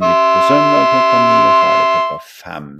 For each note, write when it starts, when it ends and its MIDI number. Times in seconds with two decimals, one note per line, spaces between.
0.03 2.19 76
0.03 2.19 84